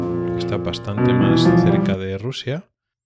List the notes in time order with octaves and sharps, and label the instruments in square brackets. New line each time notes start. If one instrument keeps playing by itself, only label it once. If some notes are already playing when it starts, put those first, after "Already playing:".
Already playing: [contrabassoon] F2 [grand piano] A#2
[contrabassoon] F#2 [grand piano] B2
[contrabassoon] F#2
[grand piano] E3
[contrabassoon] F2
[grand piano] F3
[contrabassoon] E2
[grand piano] G3